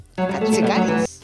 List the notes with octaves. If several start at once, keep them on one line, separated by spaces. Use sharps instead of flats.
F#3
G3
A3
A3
G3
F#3
E3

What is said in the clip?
Katsikaris.